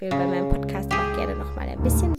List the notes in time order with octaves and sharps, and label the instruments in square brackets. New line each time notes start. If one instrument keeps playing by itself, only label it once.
[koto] C#3
[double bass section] C#2
[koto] G4 G#4
[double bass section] A1 D#2